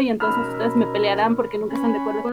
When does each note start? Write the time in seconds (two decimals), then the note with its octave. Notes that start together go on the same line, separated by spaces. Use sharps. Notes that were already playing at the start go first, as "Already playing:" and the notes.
0.20 B2 C#4 D#4 A#4 B5 E6 F6
1.70 C#4 B4 C#5 B5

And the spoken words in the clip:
y entonces ustedes me pelearán porque nunca están de acuerdo con